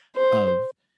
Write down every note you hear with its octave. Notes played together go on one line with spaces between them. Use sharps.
C5